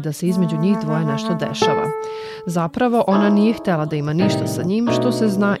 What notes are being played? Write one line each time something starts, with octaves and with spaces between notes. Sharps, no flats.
A3
A4
D#4 E4 G#4 A4 C5 C#5
A2 C3 D#3 G3 D#4
B2 A3 D4 D#4 C#5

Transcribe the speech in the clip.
da se između njih dvoje nešto dešava. Zapravo, ona nije htela da ima ništa sa njim, što se zna